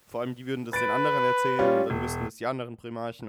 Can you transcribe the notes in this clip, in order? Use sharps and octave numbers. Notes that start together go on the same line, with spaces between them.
B4 A6 D7
G3 C#4 F4
E1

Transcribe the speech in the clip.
Vor allem, die würden das den anderen erzählen und dann wüssten das die anderen Primarchen